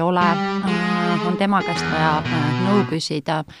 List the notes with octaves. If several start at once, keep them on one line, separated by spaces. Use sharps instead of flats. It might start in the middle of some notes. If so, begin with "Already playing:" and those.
G3
G#3
G#4
E2
B2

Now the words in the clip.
ole, äh, on tema käest vaja nõu küsida,